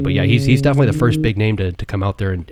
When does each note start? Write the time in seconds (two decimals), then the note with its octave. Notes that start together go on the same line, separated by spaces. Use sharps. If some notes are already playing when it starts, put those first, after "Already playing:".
Already playing: C#3
0.92 D#3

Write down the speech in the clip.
But yeah, he's he's definitely the first big name to, to come out there and,